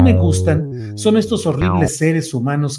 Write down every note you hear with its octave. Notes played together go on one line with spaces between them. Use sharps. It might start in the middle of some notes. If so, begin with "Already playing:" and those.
Already playing: F#2
D3
C#3
B2
A2
G#2
F2
F#2
F#2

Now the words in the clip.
me gustan son estos horribles seres humanos